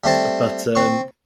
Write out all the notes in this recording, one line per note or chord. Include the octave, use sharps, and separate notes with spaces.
G3 A3 C4 A5
C4 C#6